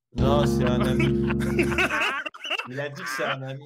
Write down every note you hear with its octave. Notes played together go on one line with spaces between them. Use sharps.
C#2 A#2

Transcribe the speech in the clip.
Non, c'est un ami. Il a dit que c'est un ami.